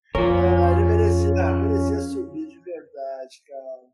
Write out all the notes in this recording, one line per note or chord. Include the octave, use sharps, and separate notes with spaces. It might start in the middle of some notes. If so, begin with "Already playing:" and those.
F2 C#4 F4 A#4